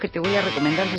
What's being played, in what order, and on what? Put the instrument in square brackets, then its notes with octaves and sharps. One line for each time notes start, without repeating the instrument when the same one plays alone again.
[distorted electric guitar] A2
F5
G#2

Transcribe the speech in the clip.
que te voy a recomendar se